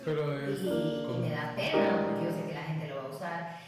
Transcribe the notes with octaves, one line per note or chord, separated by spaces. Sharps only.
A#3 D4
G#3 D4 E4 G4 A#4 D#5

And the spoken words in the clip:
Pero es. Y, y me da pena porque yo sé que la gente lo va a usar.